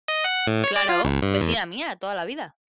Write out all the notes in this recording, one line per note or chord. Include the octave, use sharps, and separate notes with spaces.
D#5
F#5
A2
C#5
D5
F4
C#2
G2
E2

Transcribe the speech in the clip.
Claro, vecina mía, toda la vida.